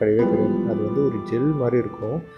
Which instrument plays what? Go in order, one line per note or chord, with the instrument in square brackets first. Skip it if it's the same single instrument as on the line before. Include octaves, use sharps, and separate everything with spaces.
[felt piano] E3 F3 G3 G#3 B3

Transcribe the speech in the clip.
கிடையவே கிடையாது. அது வந்து ஒரு ஜெல் மாதிரி இருக்கும்.